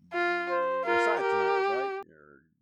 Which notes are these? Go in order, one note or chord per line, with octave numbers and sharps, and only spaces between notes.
F4
C5
F4 A#4
G4 A#4